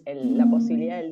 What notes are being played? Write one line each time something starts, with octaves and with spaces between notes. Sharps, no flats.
B3
C4
A#3